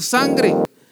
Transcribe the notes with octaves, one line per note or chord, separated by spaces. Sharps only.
F2 D#3 G3 A#3